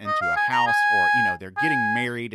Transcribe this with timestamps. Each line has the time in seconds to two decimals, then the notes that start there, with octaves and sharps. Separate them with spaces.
0.07 D#5
0.21 F5
0.36 G#5
0.52 A#5
0.67 G#5
1.57 G#5